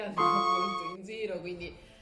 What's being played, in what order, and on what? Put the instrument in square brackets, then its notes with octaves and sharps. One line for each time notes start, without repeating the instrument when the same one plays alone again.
[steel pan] F4 A4 C6 [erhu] C#6 [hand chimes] D#6